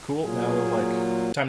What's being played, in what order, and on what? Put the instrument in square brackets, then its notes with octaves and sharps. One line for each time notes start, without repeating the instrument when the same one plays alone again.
[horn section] A#2 F#3 G#4